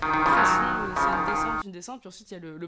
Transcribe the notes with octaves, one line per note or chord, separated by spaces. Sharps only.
D#3
D#3
C#3 F3
D#3 F#3
C#3 F3
D#3
D#3